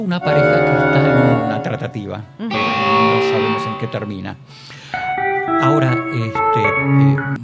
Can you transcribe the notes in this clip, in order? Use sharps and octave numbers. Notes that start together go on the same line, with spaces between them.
D#2 C#3 D4 F#4 F5 F#5
G4 C#5
F#5
G4
E4
C#5
A4
C#5
C#3
F#6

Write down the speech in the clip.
una pareja que está en una tratativa, que no sabemos en qué termina. Ahora, este, eh,